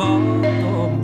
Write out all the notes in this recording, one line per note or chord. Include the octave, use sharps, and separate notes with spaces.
D#4
D#5